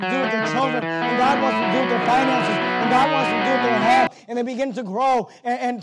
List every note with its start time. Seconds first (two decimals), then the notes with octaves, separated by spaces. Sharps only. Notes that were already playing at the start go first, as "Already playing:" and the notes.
0.02 F#3
0.23 A3
0.42 D#3
0.63 D#3
0.82 E3
1.02 B3
1.22 A2
1.42 E4
1.62 F#3
1.82 B3
2.01 D#3
2.22 E4
2.42 F#3
2.61 B3
2.81 D#3
3.01 D#4
3.21 F#3
3.41 B3
3.61 B2
3.81 E4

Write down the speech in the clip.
to do with their children and God wants them to do with their finances and God wants them to do with their health and they begin to grow and, and